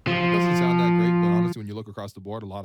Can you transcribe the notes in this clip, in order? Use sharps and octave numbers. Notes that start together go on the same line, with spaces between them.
F3